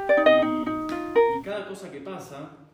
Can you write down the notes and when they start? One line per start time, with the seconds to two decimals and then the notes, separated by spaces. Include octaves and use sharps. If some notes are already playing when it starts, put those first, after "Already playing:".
Already playing: G4
0.09 D5
0.17 D#4
0.26 D#5
0.42 D#4
0.66 D#4
0.91 F4
1.16 A#4